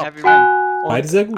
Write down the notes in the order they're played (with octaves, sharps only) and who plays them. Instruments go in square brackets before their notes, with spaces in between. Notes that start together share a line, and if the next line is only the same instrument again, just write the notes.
[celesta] F#4 F#5 G#5 F#6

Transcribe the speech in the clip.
und Heavy Rain. Und, Beide sehr gut.